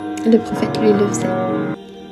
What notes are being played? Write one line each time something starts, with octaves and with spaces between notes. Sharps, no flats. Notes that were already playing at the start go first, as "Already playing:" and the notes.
Already playing: G#2
G#2
C#3
F#2 A#2
G#2 C#3
A#2 D#3
C#3 F#3
D#3 G#3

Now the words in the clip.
le prophète, lui, le faisait.